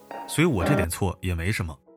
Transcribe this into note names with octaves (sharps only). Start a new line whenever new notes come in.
A#5
E3 G3 A3 B3 D#4